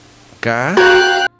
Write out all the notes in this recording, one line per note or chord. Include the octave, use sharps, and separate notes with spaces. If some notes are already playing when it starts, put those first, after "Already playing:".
F#4 F5 G5 A#5 F#6 G#6